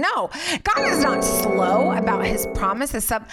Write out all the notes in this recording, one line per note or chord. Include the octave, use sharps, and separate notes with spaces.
C2 F#3 A3 B3 C#4 G4 A4 C#7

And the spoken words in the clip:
No, God is not slow about his promises,